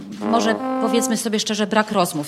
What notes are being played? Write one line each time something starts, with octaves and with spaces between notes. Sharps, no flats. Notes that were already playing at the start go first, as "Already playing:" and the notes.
G#2
C4